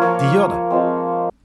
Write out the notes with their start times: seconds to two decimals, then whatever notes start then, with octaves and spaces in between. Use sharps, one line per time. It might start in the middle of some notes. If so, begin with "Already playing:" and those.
Already playing: F3 A#3 F4 C#5 F5
0.70 F3 G#3 C4